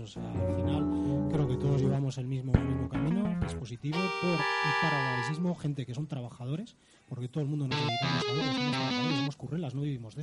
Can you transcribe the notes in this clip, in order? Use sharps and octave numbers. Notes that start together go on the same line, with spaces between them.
A#1
F#2
D4
E2
E6
A5
C#3
G3
F#4
A#4
B2
G3
E2 A#3 C#4
A1 C#4
A#3
F3
E2
G4 A#4
G#5 A5 B5
D3
F5
E2
G#4
C4
B3
C3
B3
C#4